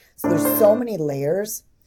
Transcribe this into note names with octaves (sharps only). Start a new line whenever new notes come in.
A2 A3 D4 C5
C5